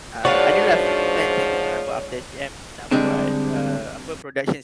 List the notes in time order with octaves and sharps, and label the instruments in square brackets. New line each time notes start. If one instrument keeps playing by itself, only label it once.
[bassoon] G#2 [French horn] F3 [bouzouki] D4 C#5 D5 [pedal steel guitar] F#4 B4 F5
[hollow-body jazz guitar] D3 G3 G#3 C4 D4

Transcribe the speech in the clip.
Uh, adalah few plans yang kita nak buat after SPM, nak buat uh, apa production